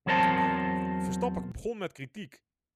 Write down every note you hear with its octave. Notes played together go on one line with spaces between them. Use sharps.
E2 F#3 C4 A#4 C5 A5